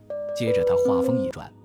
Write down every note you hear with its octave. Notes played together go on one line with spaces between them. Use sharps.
D5
D5
B4
B4
C4
C5